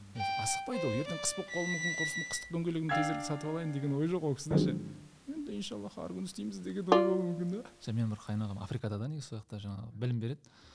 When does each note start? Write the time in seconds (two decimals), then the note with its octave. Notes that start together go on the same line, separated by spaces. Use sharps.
0.17 G5
0.72 C5
1.08 D5
1.50 B6
2.89 D4 D5 F5 G5 E6 G#6
4.51 D3 D#3 F3 F#3 G#3 C4
6.92 F4 D5